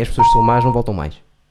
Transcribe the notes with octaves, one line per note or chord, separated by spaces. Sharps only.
A#5